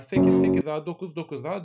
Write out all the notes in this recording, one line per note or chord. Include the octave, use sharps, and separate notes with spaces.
F#1 F#2 F#3 C#4